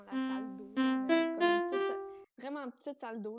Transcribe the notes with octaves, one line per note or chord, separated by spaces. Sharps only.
C4
C4
E4
F4
G4